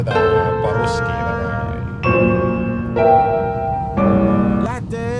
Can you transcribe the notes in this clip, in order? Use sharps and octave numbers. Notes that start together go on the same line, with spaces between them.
A4 C5
A#3 A#4
F#2 A#2 C5 C#6 E7
A#4 E5 G5
F#1 C2 C#5 D6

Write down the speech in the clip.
seda Baruski väga ei Lähete